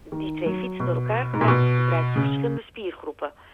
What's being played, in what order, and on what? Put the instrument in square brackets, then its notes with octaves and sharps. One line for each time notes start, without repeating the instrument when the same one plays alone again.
[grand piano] D#3
F#3
B2
G#2
A#2
B2
C#3